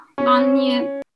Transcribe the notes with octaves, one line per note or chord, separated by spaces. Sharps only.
C#4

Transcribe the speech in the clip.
Ben niye